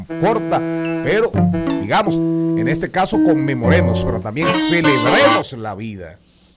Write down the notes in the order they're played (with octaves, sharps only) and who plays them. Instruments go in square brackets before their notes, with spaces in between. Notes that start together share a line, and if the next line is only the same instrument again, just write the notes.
[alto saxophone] E3
[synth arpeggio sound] E7
G2 D3 F3
[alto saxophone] E3
[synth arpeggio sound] C#4 A5
[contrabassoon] E3
[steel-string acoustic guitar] D#4
F#2 F3 F#3 D4
[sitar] F2 A3
D#4
D4 C5
A3 C4
A2 C4 D#4